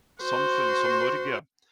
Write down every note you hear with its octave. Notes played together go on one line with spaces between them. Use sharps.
F#4 C5